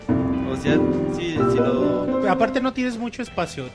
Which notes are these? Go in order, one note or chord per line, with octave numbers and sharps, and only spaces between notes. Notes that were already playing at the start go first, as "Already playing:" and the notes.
C2 F2
F2 B2 D#3 F3 G3
C2 A#2 G4 E6
A#3 B3 B4 D#5
F#3 D4
C4 C5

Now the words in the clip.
O sea, sí, si lo... Aparte no tienes mucho espacio.